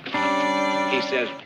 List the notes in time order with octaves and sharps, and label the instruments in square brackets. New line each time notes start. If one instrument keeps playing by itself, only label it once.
[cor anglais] G3 [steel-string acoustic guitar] C#4 [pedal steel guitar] D4 [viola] D5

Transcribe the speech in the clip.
he says,